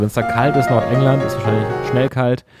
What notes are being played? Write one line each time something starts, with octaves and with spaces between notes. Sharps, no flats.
A#2 F5
F5
F#3
F5
A#2 D#5
C#5
F#3 D#5
C3 C#5
D#3 F#3 G#4
C3 F#4
G#4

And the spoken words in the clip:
Wenn es da kalt ist, Nordengland ist wahrscheinlich schnell kalt.